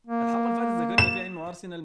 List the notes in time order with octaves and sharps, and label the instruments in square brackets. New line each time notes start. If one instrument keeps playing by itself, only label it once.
[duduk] A#3
[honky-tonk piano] E7